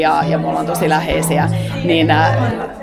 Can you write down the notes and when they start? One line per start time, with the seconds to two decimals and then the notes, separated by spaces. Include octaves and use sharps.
0.22 E3 D5
0.51 E3
0.81 E3
1.12 E3
1.41 A2
1.71 E3
2.01 A2 F#5
2.13 E5
2.24 D5
2.30 A2
2.36 E5